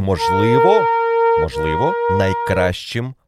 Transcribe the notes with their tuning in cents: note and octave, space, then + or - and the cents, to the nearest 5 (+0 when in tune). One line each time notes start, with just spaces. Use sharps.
A#4 -20
A#4 +20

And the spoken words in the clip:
можливо, можливо, найкращим